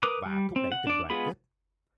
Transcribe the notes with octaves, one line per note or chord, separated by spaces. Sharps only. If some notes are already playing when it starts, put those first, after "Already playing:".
A#4 B4 D6 D#6 F#6
G3
C4
F#5
D4 D5
G#3 B3 F4 G#4 B5